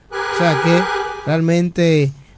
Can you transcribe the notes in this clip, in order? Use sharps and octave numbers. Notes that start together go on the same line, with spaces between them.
G4 G#4 A#4 B4 G#5 F#6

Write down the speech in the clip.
O sea que realmente